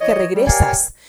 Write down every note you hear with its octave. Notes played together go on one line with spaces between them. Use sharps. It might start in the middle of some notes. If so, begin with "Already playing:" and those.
E3 C#5 D#5
G3
G4 A#4 C#5 D5 F5 G#5